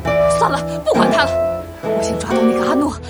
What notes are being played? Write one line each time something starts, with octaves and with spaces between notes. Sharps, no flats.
E3 D5
E3 G3 G#3 A#3 C4 F4
F2 E5
E3 G#3 A4
A#3 F#4 G4 C5 D5